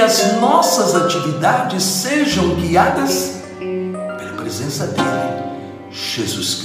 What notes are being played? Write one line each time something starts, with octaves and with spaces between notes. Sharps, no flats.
A#3 G4 D#5 F5
C5 E5
C#6 E6
E2
C#4
F#3
D5
F#3
D#5
F6
D#4
C4 C#4 D#4 F4 G4